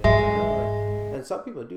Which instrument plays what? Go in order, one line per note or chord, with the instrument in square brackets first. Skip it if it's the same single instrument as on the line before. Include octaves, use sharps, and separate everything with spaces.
[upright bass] G#2 [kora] G#3 [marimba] E5